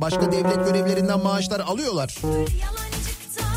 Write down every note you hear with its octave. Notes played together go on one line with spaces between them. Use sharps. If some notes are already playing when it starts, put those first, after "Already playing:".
F#3
F3
F#3
D#3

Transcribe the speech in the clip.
Başka devlet görevlerinden maaşlar alıyorlar.